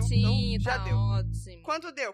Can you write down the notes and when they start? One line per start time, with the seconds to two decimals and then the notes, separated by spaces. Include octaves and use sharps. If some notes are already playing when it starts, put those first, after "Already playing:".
Already playing: A1
0.16 A2 G3
0.42 A1
0.66 A1
0.91 A2
1.15 A1